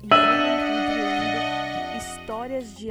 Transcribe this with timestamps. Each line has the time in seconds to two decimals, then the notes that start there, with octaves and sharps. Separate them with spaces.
0.12 D4 D#5 E5 F#5 E6 D#7 F#7